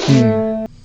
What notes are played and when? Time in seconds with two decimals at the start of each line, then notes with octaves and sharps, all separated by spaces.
0.09 A3